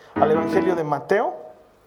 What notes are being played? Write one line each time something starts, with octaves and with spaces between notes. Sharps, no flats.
G#2 D#4
E3
E3